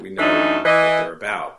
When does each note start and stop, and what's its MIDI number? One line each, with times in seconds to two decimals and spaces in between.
0.19 0.59 42
0.19 0.59 52
0.19 0.59 57
0.19 0.59 62
0.19 0.59 63
0.65 1.01 52
0.65 1.01 75